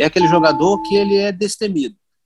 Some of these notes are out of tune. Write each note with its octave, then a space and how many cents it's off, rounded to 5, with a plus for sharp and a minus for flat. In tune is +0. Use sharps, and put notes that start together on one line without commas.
E4 -40 A5 -15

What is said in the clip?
É aquele jogador que ele é destemido.